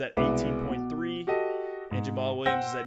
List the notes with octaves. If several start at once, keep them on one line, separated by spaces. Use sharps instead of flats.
C2 B2 G#3 B4 E5 D6
B2
F#4 G4 A4 D#5
G#2
C5 F#5 G5 E6 G6 A#6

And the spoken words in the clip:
at 18.3 and Jamaal Williams is at